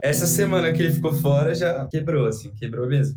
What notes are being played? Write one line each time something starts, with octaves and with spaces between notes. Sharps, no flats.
B2 E3 B3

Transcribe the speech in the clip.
Essa semana que ele ficou fora já quebrou, assim, quebrou mesmo.